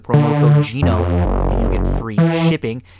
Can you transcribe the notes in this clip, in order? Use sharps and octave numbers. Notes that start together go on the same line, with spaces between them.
D3
F2
F#1
E3